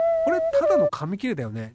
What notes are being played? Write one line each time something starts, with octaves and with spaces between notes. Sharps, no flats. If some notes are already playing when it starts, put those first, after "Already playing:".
Already playing: E5
C#5
E5
D5